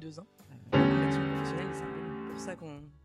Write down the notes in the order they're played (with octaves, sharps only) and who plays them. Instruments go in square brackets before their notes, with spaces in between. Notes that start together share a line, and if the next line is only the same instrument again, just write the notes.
[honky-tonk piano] E2 D3 G3 A3 C#4